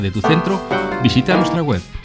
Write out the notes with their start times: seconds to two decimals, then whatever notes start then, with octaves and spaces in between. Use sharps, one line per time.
0.24 A3 B3 G4
0.71 G2 F#3 F#5 G5
0.91 F4
1.31 D#3 E3 A#3